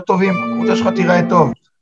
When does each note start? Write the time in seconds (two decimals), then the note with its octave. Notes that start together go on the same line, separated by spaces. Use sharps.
0.23 A#2 A3 D5
0.60 A4
0.95 A#2 F3 A3 G4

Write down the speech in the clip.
טובים, הקבוצה שלך תיראה טוב.